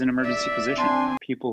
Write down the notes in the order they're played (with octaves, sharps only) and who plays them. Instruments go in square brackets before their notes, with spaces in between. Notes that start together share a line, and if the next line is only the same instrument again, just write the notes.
[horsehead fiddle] D5 E5
[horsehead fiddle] C4 G#5 [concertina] D4 C6